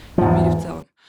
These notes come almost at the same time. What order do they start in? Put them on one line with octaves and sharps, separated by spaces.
F3 G#2 E2